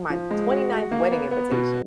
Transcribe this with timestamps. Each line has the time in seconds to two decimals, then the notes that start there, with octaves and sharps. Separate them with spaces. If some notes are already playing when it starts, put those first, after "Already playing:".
0.10 F3
0.31 G#3
0.51 F#4
0.72 F#4
0.92 A#3
1.11 B3
1.31 B3
1.51 B2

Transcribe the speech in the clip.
my 29th wedding invitation.